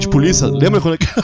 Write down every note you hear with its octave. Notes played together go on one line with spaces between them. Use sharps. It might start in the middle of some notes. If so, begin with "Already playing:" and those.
Already playing: G3
C#3
C#3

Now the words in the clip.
de polícia. Lembra quando é que